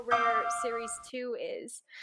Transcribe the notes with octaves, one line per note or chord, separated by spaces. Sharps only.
F5 D6 E6 G6